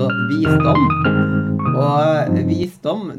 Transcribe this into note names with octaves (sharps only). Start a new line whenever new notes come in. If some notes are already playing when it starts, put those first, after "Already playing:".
Already playing: A#2 G3 C#4
F6
F2 C3 D#3 F6
D#6
C6
D#6
G2 D#3 G#3 C4 F6
C#6
C3 D#3 A#3 D#6
G2 F3 C4 D#4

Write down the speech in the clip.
da visdom. Og visdom,